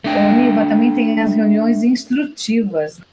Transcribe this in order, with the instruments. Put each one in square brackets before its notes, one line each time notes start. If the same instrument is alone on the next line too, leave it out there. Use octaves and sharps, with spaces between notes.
[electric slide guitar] A3 D4 G5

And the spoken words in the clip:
O Niva também tem as reuniões instrutivas.